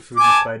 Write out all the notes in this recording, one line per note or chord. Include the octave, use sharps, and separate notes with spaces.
G#5 A5 D6